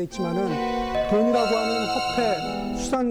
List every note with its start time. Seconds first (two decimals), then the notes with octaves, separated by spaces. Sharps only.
0.13 A#3 C5 G5
0.48 F#4 B4
0.95 D#5
1.33 A2 F#5 E6 F6
2.07 A#2 E3
2.41 E3 G3 G#3 B3